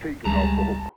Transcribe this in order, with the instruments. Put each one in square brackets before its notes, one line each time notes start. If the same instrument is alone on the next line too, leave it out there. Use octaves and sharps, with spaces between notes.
[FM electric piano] C#2 G3 G#3 [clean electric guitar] A5 A#5